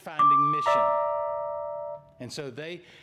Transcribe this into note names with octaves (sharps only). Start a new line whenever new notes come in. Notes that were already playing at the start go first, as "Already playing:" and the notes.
D6
D5 E5 A#5